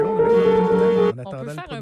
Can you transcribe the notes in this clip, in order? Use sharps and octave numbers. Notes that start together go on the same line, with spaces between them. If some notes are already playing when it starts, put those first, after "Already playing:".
Already playing: A4
A#4
F#3
A4
F#3 A#4
G#4